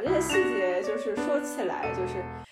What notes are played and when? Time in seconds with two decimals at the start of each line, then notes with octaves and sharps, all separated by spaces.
0.06 C2 E4
0.29 D4 F#4 A#6 E7 F7
0.84 C#5 D5
1.17 B3 D4
1.83 E1 A4 D#7